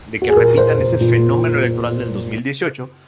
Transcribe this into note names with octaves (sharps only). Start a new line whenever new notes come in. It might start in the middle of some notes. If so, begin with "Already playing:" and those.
F#4
G#4
A#2 A#4
A#2 C5
A#2
A#2